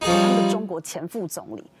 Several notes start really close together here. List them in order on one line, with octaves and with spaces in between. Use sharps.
D#4 G#4 F3 C#4 G3